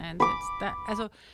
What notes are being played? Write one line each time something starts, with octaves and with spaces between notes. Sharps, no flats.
B5 D6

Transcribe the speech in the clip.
einsetzt. Da, also